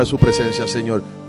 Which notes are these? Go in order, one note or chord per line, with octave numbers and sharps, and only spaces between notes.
A#4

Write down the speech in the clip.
de su presencia, Señor.